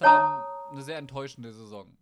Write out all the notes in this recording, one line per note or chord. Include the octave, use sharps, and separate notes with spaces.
C#5 A5 A#5 D#6